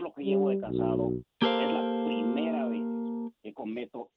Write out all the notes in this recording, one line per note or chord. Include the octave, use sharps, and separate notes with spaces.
G3
B1
A#3 G4 A4 A#4 C5 F5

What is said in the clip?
lo que llevo de casado es la primera vez que cometo